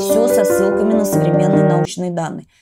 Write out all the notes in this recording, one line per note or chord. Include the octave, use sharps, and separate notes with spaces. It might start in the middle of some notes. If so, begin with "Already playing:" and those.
Already playing: G3
D4
B4
F4
G3
D4
D#3
D4
D#3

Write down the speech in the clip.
Все со ссылками на современные научные данные.